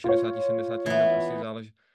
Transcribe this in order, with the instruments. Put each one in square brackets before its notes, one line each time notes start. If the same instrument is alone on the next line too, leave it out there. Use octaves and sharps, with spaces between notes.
[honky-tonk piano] F4 C#5
[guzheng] E3 B3